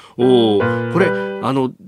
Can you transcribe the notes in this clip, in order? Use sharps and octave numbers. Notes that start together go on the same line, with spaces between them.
G3
A#2 B4
G3 B4